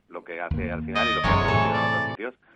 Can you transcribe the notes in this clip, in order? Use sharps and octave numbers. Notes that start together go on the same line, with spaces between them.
D#2 A#3
D5 D#5
E1 F#2 C3 F#3 G#3 C#5
A2 E3 A4
D5